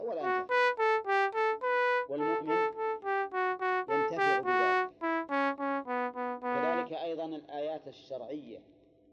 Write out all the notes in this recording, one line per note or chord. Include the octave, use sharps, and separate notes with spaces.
F#4
B4
A4
G4
A4
B4
A4
A4
A4
G4
F#4
F#4
A4
G4
F#4
E4
C#4
C#4
B3
B3
B3